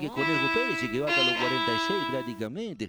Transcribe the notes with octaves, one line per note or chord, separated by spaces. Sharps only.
E4
F4
E4